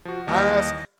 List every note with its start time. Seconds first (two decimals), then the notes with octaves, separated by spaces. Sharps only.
0.05 F3 F#4
0.27 D#2 E3 G3 D#5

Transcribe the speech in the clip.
ask